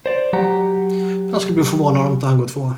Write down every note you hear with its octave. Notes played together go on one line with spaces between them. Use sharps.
C5 D5
F#3 G4 F#5 A#5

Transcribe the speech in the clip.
Jag skulle bli förvånad om inte han går två.